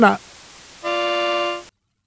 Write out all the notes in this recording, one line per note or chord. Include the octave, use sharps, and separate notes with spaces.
F4 D5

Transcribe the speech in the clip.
not.